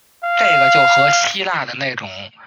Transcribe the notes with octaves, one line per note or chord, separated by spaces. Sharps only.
F5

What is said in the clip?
这个就和希腊的那种。